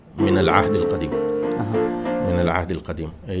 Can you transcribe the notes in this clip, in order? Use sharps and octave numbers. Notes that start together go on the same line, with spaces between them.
D3 A3 C4 E4
F4
G4
D3 A3 C4 A4
D3 A3 C4
D3 A3 C4 A#4
F3 A#3 D4 F4
F3 A#3 D4 F4 A4
F3 A#3 D4 F4 C5